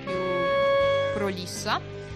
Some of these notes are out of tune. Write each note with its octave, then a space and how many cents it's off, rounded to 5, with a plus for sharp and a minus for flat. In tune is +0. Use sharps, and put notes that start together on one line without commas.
C#5 +5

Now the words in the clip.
più prolissa.